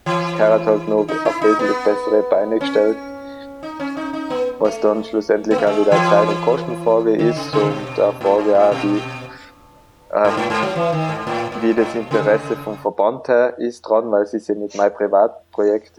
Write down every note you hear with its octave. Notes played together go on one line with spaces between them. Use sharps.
E3
D#4
E4
D#4
B3
C#4
D#4
C#4
D#4
D#4
B3
A3
B3
A3
G#3
E3
D#3
C#3
C#3
B2
A2
G#2
A2
B2
G#2
A2
G#2
F#3
E3
D#3
G#2
A2
A2
A2
B2
C#3